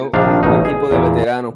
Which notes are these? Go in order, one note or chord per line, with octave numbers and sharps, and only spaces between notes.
A#1 D#3 F3 D4 F5
A1 B2 D#4
G#4
E2 A#2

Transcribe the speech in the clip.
un equipo de veteranos.